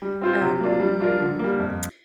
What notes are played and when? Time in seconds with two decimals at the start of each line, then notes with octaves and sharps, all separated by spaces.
0.02 G3
0.21 C4 F4 C5
0.42 C3
0.61 A#3 D4 F4
0.80 G3
1.00 D4 F4 A#4
1.20 D3
1.39 G3 A#3
1.59 F2